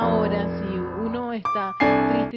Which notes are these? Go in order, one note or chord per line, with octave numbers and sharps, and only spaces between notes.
F1 A#1
D6
C2 D4 A4 G#5 C7